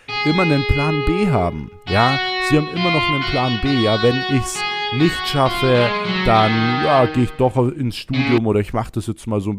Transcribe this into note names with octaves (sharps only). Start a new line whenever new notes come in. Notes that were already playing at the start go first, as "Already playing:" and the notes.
G#4
F#4
F4
F#4
F#4
G#4
F#4
F4
G#3
F#3
D#3
C#3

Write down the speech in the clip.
immer einen Plan B haben. Ja, sie haben immer noch einen Plan B. Ja, wenn ich es nicht schaffe, dann ja, gehe ich doch ins Studium oder ich mache das jetzt mal so ein